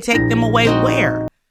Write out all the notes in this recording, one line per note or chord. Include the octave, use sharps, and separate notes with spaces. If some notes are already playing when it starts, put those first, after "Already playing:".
A#1 D4 E4 A#6
C4 D#4 F#4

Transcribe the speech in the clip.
Take them away where?